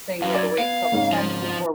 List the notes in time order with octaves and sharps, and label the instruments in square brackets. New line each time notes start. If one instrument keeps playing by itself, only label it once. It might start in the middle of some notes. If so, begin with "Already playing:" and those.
[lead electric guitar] F#2 [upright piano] F5
[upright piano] D5 G#6
[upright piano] B3 [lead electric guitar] F5
[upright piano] G#1 G#2 C#3
[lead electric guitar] F3 F4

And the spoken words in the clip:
saying we had to wait until the 10th before